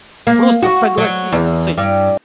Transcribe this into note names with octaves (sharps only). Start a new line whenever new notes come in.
A#3
F#4
F#3
E2
G2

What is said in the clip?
просто согласись с этим,